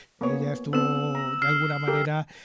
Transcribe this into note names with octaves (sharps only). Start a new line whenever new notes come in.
A#3 B3 C#5
B3 C4 E6 E7
A#5
F6 C7
G4 A4 A#4